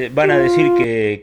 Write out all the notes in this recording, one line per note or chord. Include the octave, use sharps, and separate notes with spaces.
G4
F4